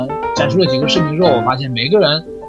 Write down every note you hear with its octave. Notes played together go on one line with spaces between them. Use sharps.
A4
A#4
A2 C4 C5
C4 C5
A3 C4
D#4 D#5
D#5
A2 F4 F5